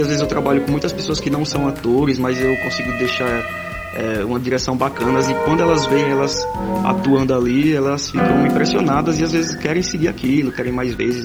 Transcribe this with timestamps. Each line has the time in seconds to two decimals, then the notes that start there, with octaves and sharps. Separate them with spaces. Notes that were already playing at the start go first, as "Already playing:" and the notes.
0.04 D#4
0.19 C5
0.31 A#3
0.50 B3
0.69 C#5
0.88 G3
1.18 C5
1.51 D#3
2.27 D#5 E5
4.92 G#3 A#4
6.33 B4 A5
6.53 A2 F#3 G3 A#3 A#5
8.16 F3 G3 B3